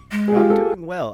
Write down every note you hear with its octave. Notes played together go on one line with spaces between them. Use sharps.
G#3
G#4
F4 G4
A4